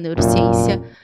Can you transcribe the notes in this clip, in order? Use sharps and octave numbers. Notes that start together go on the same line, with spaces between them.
F1 F#2 A#2